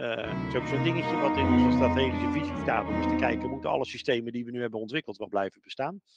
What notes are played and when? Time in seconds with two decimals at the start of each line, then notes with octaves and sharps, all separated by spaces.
0.22 D2 C3 D#3 F#3 E4
0.59 C3 F3 A#3 D#4
0.97 B2 G3 A#3 D#4
1.34 F2 C#3 F3 G#3 B3 D#4
1.72 F2 C#3 F3 G#3 D#4
2.09 B2 G3 B3 D4
2.47 D#2 D#3 F#3 A3 C#4
2.85 E2 B2 G3 C4 D#4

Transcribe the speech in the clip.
is ook zo'n dingetje wat in onze strategische visie staat om eens te kijken, moeten alle systemen die we nu hebben ontwikkeld wel blijven bestaan?